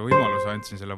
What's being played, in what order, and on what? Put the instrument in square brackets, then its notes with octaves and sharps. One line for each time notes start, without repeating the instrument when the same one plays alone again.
[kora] C5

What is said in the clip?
võimaluse, andsin selle